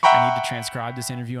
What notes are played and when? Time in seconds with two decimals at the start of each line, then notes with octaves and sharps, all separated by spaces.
0.03 E5 F#5 G5 A#5 B5 C#6